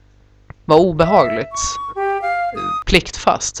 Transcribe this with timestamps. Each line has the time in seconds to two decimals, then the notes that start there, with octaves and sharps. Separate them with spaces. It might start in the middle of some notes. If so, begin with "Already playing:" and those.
1.02 E5
1.52 C#6
1.96 G4
2.22 F5
2.56 D#6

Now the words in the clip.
var obehagligt eh, pliktfast.